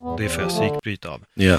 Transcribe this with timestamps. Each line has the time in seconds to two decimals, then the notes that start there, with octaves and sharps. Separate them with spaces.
0.03 E2 B3
0.20 E2 C4
0.37 F3 G4
0.54 D3 A3